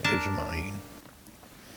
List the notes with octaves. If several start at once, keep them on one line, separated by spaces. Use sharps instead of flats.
D4 A#4 A5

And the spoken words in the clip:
ecmain.